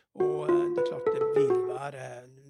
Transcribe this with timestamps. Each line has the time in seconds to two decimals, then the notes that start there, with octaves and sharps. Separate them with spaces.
0.20 F#4
0.49 F4
0.78 B4
1.07 A4
1.21 A4
1.36 G#4
1.50 F#4